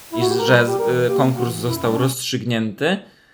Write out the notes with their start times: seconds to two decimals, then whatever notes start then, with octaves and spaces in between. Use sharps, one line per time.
0.12 E4
0.20 F#4
0.30 G4
0.39 A#4
0.48 G3 B4
0.66 G3 G4
0.78 A#4
0.88 E3
1.07 A#3 G4
1.27 A#3
1.36 F#4
1.45 E3
1.65 F#2 E4
1.83 G3 D4
1.94 C#4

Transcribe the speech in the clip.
i że e, konkurs został rozstrzygnięty,